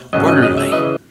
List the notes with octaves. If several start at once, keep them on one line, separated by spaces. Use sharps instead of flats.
G#1 F#2 C#3 F#3 D#5
D#5
D#5
E5
C#3 E3 D#5